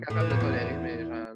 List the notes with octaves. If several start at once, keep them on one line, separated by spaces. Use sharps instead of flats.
A2
E3
F2
E2